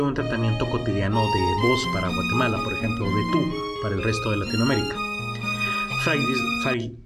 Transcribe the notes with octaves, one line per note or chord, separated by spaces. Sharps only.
A#2 D#5
C#4
A#2
G4
G#4 A#5
G#4
C4 C6
F3
A#3 D#6
G#4
C#4 D#6
A#3
F3 C6
D#4
G#4 C#6
G#4
C5 D#6
C5
A#3 F6
G#4
G#3 D#6
A#2
G#3 D#6
G4
C3 D#6
A#3
A#3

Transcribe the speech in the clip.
un tratamiento cotidiano de voz para Guatemala, por ejemplo, o de tú para el resto de Latinoamérica. Fray,